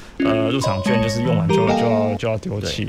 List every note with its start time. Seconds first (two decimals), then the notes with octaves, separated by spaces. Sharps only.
0.20 C#4 F4
0.62 C#5 D#5 B5 C6
0.86 G#3 C#5 A5 A#6 C#7
1.25 E3
1.49 G3 G4 A#4 A#5 D#7
1.67 A#3 A4 D#5 F5 G5 G#5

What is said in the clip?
呃，入场券就是用完就就要就要丢弃。